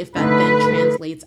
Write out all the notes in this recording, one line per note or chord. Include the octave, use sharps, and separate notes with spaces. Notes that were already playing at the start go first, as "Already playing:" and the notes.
D3 A3 D#4 B4